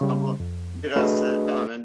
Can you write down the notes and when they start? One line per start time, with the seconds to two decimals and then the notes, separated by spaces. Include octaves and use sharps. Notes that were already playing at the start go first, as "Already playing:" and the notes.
0.01 C#3 G3
0.40 F2
0.96 A3 D4 F#4 G#4 B4 D#5